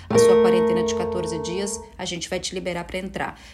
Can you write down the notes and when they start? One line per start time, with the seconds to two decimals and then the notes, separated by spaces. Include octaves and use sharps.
0.10 A3 A#4